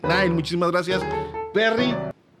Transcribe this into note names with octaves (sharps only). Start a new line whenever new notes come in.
D#2 D3 F#3 B4
D#2 D3 F#3 A#4
G#4
A4
A4
C2 C3 D#3 F#3 C#5
D5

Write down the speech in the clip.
Nile, muchísimas gracias. Perry.